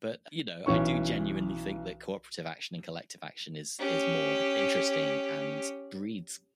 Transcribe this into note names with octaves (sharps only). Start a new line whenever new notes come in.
B1 E3 C#4 C#6
C#4 G4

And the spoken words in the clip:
But you know, I do genuinely think that cooperative action and collective action is is more interesting and breeds